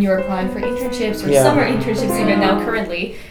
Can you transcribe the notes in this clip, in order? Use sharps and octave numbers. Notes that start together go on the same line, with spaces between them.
G3 C5
B3
B3 B4
B3
D#3
G#3
C3 G#4
C3
C4
F4
D#3 D#4
F4
F3 G#4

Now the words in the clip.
you're applying for internships or Yeah. summer internships, even now currently,